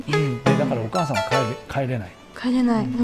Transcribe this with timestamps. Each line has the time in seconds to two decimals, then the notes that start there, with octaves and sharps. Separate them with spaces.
0.13 G#4
0.46 C3 E3 G#3 G#4 D6 A6
0.95 A5 E6
1.14 E5 A5 F6 D7
1.31 A4 B4 D5 A5 C#6 E6